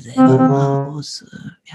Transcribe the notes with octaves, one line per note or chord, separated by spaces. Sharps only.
C4
C3
C4
C#3